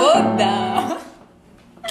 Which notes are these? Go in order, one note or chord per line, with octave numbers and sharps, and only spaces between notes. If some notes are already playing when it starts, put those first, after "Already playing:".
A2 F#3 A3 G5
F#5
F#5
F#5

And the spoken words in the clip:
Вот да.